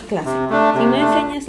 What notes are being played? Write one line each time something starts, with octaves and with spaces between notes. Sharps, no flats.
C3
A3 D4
C3
A3 D4